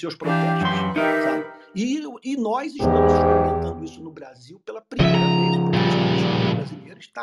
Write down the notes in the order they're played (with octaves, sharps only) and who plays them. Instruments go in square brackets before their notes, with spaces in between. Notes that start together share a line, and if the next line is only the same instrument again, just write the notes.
[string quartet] E3 D4 F5 [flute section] G4
[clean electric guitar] F#2 C6 [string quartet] B4
[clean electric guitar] D#4 A#4 [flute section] G4 D#5 E5
[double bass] E2 [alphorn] G#2 [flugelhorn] G4
[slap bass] C#3 F3 [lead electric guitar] D#5 E5
[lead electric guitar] A#5
A#2 G3